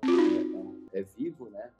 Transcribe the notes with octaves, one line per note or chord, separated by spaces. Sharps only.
C4
F4
F#4
D#4